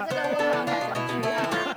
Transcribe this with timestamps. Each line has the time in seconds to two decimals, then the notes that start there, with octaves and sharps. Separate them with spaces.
0.10 B3 C5
0.24 D4
0.39 B3 A4
0.53 E3
0.67 D4 F4
0.81 B2
0.95 B2 E4
1.09 B2
1.23 A3 E4
1.38 E3
1.44 E4
1.51 A2 F4